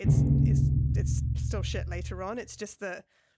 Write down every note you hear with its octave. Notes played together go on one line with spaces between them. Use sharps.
D1 A#1 A#2 C#3